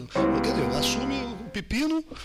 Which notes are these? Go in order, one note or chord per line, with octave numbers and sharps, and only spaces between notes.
C#2 G3 B3 E4 C5 C#5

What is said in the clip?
Quer dizer, assume o pepino